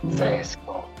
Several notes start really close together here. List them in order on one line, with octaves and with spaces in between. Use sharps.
E3 F#3 C#3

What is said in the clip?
Pazzesco.